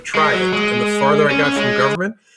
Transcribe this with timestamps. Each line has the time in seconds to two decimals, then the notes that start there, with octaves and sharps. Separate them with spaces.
0.15 G#3
0.33 F#3
0.52 G#3
1.30 C#4
1.43 C#4
1.56 G#3